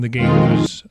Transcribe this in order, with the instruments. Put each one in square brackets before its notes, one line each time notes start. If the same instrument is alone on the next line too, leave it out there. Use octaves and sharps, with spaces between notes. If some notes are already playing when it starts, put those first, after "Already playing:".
[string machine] F2 D#3 G#3 F4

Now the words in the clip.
the game. There was